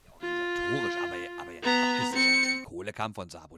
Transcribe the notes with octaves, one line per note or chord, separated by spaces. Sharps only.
F4
B3 A#5
C4 C#7